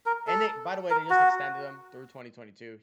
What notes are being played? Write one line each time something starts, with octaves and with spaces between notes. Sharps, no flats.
A#4
A4
A#4
F#4